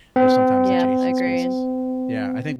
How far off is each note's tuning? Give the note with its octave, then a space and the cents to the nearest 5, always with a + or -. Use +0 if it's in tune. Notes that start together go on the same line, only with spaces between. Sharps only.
C4 -35